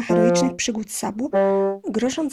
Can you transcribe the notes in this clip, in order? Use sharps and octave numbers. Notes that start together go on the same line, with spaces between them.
F3
G3